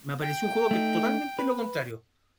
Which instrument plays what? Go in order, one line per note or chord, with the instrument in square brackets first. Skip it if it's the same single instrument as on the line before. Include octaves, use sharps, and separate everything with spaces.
[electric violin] G5
[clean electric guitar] A3 D#4
B4